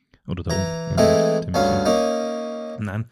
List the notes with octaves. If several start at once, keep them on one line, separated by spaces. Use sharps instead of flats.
E3 A#5
E3 G#3 A3 C4 D#4 E4
D2 G2 C#4 F5
A#3 C#4 D#4